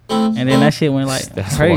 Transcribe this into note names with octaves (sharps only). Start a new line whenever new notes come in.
A3 C4 E4
A3 C4 E4 A#4 D5